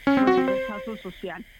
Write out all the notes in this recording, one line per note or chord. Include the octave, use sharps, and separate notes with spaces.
C#4
C4
F#4
C4
C5